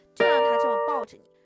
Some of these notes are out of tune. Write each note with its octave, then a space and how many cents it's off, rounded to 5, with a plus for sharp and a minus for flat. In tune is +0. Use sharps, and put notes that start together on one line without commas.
A#4 +0 D5 +0